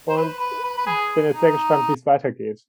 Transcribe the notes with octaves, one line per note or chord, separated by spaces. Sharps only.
C5
B4
B4
B4
B4
G#4
D#4